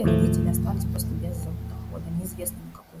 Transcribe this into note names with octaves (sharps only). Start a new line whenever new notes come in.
D#2 A2 F3 A3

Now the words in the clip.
и родители остались просто без дохода, неизвестно на какой